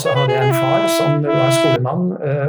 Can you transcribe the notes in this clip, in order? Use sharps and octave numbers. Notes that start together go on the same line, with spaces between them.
C#5
B4
G#4
G#4
E4
E4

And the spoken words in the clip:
så hadde jeg en far som var skolemann